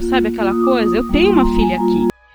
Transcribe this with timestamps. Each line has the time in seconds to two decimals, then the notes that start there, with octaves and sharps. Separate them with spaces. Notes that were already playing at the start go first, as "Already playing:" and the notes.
Already playing: A#3 F4
0.40 A#3 F4
0.51 D#6
0.63 D6
0.86 D#6
1.09 G3 A#3 F4
1.25 C6
1.43 A#5
1.61 G#5
1.78 G3 A#3 F4 A#5